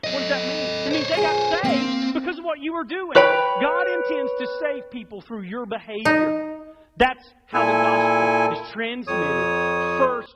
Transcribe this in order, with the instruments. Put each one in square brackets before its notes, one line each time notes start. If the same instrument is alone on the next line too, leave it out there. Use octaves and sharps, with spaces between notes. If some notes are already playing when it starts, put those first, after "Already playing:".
[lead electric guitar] A4 D#5
C5 C#5
[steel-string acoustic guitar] F4 G#4
[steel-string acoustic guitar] A#3 F5 [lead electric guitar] C4
[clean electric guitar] B4 C#5 G5 B5
[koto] D#4
[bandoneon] A#2 E4 A4 G#5
F2 C#5 D#6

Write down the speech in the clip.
What does that mean? It means they got saved because of what you were doing. God intends to save people through your behavior. That's how the gospel is transmitted first